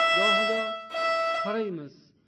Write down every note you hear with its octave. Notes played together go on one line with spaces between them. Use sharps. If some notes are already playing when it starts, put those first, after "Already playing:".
Already playing: E5
E5